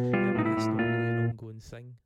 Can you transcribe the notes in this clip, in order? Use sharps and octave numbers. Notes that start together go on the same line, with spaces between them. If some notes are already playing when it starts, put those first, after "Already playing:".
Already playing: B2
G3 F4
A2 D#4
E4
A2
A#2 F4